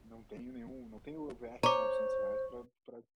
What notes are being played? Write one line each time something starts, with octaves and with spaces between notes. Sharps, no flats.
C5 C#5 A#5 D6